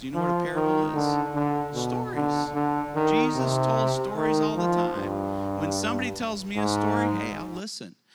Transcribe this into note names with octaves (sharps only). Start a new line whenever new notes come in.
F3
D#3
D3
D3
B2
D3
D3
D#3
C3
D#3
F3
G2
G#2